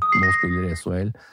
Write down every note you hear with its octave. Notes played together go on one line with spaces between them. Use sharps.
D#6
C7
A#6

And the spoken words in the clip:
nå spiller SHL.